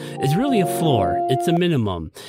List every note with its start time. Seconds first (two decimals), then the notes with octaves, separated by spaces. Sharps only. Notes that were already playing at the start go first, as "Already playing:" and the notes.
Already playing: D3 F3 A#3
0.14 G4 G5
0.44 C#3 F#3 A#3 C#4 F4 F5